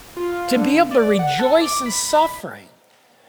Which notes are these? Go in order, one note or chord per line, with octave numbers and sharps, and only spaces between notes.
F4
D3
D5
F#5
A4
D6
B5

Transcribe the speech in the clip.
to be able to rejoice in suffering.